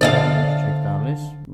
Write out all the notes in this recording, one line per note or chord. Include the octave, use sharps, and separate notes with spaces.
D3 D5 D#5 F5